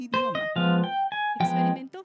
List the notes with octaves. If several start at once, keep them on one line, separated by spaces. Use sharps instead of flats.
C5
D#5
F3 G#3 B3 F5
G5
G#5
F3 G#3 B3 G5